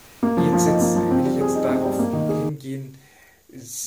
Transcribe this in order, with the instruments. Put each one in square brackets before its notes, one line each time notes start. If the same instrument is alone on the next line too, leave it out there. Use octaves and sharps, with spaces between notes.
[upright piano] A#3
F3
F3
D#4
A#3
F3
C4
G3
G#4
D#4
C4
G3
A#3
D#3
G#4